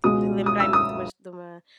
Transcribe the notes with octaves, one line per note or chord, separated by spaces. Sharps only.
C#2 B2 G#3 D#6
D#6
E6
D#6